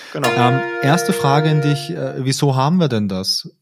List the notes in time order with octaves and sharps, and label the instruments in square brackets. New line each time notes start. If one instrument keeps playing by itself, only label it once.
[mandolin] F4 [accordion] A#4